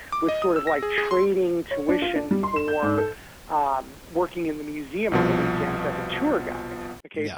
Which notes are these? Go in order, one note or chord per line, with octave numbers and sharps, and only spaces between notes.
D6
D#5
D#6
E6
A#6
G#4
G#4
C6
C#5
D4
F4
D4
G3
C6
E7
G6
G#2
A4
C2 B2 F3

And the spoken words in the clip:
was sort of like trading tuition for um, working in the museum on the weekends as a tour guide. Okay, Yeah.